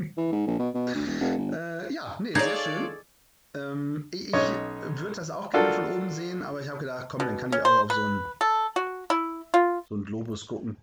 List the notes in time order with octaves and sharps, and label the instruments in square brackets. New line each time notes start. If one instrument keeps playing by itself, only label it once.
[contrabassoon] E3
G#2
A#1
B2
B2
D2
E1
F1
G1
[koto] D#4 [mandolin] F4 C#5 [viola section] G#4 A4 D5 [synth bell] G#6
[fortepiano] B1 C#4 C#5 D#5
D4 F4 F#4 A4 A#4
[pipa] B2
C#4
C5
B4
A4
F#4
E4
F4